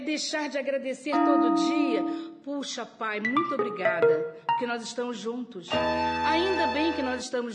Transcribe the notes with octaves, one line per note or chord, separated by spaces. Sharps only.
D4 E4 F5 A#5 D#6
B6
D6
G#4
E5
A#4
A#5
E2 D#5 A5 F7